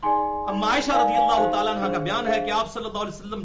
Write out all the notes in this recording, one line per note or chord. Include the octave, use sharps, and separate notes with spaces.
D#4 G#4 D5 G#5 C6
D#4 G#4 D5
D#4 A#4 D5 F5 G#5
F5 G#5
D#4 G4 C5 F5
D4 G#4 C5
D4 G#4 C5 F5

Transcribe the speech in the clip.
اب معائشہ رضی اللہ تعالیٰ عنہ کا بیان ہے کہ آپ صلی اللہ علیہ وسلم